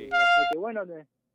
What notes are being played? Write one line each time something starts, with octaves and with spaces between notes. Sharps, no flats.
F5